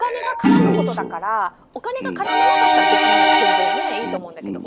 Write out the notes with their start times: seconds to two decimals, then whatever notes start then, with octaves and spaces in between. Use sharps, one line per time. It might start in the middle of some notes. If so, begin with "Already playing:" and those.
0.23 A#5
0.44 G3 B3 C#4 D#4 G4
0.56 F3
0.74 A4
2.25 D#4 G4 F#5 G5 A#5